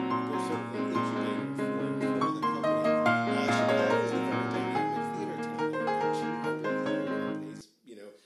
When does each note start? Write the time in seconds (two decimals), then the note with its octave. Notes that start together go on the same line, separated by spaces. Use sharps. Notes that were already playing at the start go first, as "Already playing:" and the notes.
Already playing: A#2 F#3 C4 A#5
0.10 A#2 C6
0.32 F#3 C4
0.52 A#2
0.74 G#3 C4
0.95 A#2 C6
1.15 G#3 C4
1.38 C#3
1.58 G#3 C4
1.80 C#3
2.00 G#3 C4
2.21 D#3 C#6
2.42 A#3 C6
2.63 D#3 D#5
2.84 A#3 D#5
3.06 A#2 F5
3.27 G#3 C4
3.48 A#2 F5
3.58 D#5
3.68 G#3 C4 C#5
3.79 C5
3.90 A#2 A#4
4.11 F#3 C4
4.32 A#2
4.54 F#3 C4
4.75 D#3 G#4
4.96 A#3
5.16 D#3
5.38 A#3
5.58 D#3 A#4
5.73 C5
5.80 A#3
5.87 G#4
6.01 D#3 A#4
6.22 A#3
6.43 D#3 A#4
6.64 G#3 C5
6.69 C4
6.86 D#3 C#5
7.07 G#3 C4
7.27 D#3